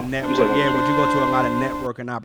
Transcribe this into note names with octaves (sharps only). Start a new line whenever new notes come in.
D4 C5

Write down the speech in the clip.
Network. like yeah. Would you go to a lot of networking